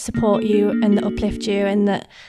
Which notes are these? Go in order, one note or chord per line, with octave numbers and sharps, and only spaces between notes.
A#3
A4
D4
A#3
F#4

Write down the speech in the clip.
support you and that uplift you and that